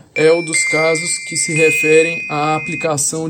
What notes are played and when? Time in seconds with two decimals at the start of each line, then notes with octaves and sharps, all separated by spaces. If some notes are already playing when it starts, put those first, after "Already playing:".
0.16 D7
0.54 C7
1.56 D#7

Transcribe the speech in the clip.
é o dos casos que se referem à aplicação